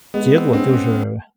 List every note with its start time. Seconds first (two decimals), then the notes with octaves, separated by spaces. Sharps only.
0.14 G#3 B3
0.34 C4
0.53 C4 C#4
0.73 B3